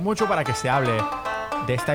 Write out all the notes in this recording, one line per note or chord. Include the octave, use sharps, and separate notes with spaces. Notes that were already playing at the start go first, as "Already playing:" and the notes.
D#3 A3 G4
A4
D3 A3 F4
D#4
D4
C4
D3 A3 C4
D4
F4